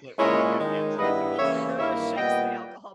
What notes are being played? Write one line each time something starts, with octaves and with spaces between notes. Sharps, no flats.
A#2 G#3 C#4 E4 A#4 C#5
D#3 G#3 D#4
G2 G3 B3 E4 B4 D#5
C#3 E3 A#3 C#4 C#5 E5
G2 D#3 A#3 E4 C#5 E5
A#2 G3 B3 D#5 G5